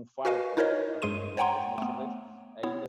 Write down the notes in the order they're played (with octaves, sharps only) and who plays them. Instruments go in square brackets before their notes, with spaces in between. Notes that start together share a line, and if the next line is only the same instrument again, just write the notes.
[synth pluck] F#4 A#4 B4 D#5 F5 G#5
D#4 E4 A#4 C5 C#5 D#5
G2 G#3 G#4 C6 D#7
C5 C#5 F#5 G5 A#5 C6
A3 B3
B3 E4 C#5